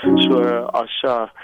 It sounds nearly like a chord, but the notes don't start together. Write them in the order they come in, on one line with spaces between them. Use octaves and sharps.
C#4 F#3 F#4 D#4